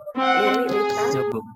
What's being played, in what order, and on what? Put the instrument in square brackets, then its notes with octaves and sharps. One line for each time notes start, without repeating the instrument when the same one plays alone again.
[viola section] C4 F#5
G#4